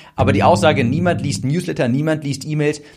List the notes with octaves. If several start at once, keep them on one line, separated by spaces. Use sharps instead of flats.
A1 G2